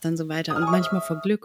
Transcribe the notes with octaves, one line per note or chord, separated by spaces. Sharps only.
D#6
F6
G#5
C#6
E5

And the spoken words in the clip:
dann so weiter und manchmal vor Glück